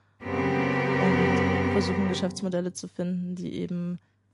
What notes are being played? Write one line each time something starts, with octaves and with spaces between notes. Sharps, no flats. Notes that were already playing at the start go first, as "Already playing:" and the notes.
F#2 C#3 B3 C4 G4 A#4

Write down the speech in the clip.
ähm, und versuchen Geschäftsmodelle zu finden, die eben